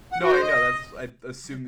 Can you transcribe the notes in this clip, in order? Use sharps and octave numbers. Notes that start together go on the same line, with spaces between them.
F#5
F#4
C5
D#5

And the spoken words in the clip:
No, I know. That's I assume.